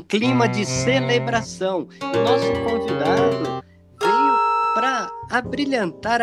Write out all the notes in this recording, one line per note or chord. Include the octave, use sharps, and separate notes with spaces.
B2
C3
C#4
A#2
A#2
G3
B5
B5
C#3
F#2
C3
C4
G4
G#4 A#4 G#5 E6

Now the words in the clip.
clima de celebração e nosso convidado veio para abrilhantar